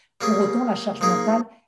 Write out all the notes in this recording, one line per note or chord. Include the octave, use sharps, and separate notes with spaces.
G3 A#3 C#4 G#4
F3 A#3 D#4 G#4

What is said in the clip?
Pour autant, la charge mentale,